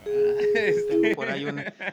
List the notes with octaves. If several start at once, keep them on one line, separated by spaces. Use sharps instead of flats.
G#4
E4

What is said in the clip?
¿verdad? Este, Tengo por ahí un,